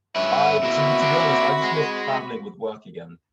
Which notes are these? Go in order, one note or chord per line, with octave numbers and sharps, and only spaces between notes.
G2 C#4 B4 E5
B2 A#3 C4 E4 F#4 B5
A#3 D4
G#3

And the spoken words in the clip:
I to be to be honest, I just miss traveling with work again.